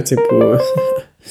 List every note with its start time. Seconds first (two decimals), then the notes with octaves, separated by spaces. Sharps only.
0.17 A#4
0.29 C5
0.41 D5
0.60 C5
0.78 C5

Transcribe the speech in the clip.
Tipo.